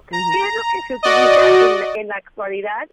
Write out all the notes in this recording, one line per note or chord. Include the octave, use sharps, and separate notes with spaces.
A#5
F#4 D5 D#5